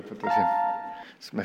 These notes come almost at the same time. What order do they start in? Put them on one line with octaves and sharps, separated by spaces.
A#5 F5 A5